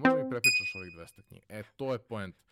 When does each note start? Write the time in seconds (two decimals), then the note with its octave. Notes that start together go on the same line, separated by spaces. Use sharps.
0.05 C4
0.44 D#7